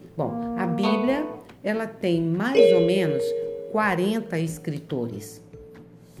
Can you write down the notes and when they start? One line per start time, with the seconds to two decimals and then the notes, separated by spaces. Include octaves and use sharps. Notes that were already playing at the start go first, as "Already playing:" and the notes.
0.18 A#3
0.83 A3 B3
2.55 G#4 A#4 C#5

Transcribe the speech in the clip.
Bom, a Bíblia ela tem mais ou menos 40 escritores